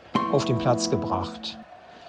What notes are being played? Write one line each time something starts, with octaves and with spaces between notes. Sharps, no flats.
F3 A3 B3 E4 C6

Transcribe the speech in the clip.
auf den Platz gebracht.